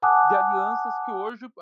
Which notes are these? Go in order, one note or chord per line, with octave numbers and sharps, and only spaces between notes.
F#5 G#5 A5 D6 D#6 F#6